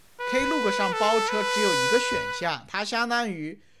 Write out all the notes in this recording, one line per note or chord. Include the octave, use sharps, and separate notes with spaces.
B4
A4
B4